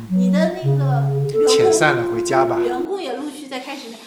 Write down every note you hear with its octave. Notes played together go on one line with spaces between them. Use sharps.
F#3
C#3
A4
F4